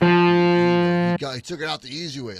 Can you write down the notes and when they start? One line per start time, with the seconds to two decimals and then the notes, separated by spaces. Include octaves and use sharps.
0.02 F3